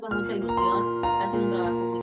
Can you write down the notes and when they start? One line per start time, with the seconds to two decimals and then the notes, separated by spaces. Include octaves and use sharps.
0.11 A#2 F6
0.42 A#3
0.49 A#5
0.57 C6
0.72 A#2
1.03 F4 A#5
1.33 A#2
1.64 A#3